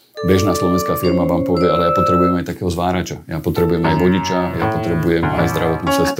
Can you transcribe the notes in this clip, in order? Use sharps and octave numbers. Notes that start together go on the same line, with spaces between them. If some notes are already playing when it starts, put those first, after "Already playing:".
A4 D5
C#4 C5 C#5
C5 D5 E6
A4
F#2
A2
D2
A1
C#4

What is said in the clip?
bežná slovenská firma vám povie, ale ja potrebujem aj takého zvárača, ja potrebujem aj vodiča, ja potrebujem aj zdravotnú sestru.